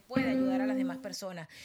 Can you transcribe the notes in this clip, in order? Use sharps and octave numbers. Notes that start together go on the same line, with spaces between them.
C4